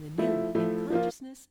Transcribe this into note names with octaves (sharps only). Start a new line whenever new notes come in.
F3 A3 E4
F3 A3 E4
F3 A#3 F4